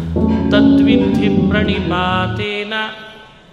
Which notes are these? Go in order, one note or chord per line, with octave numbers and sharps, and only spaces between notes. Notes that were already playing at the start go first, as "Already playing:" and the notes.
Already playing: E2
F#2 F#3 A3
C#3
A3 C#4
F#2
D3 G3 B3
D3 G3
E2 F#3
E3
E3
A2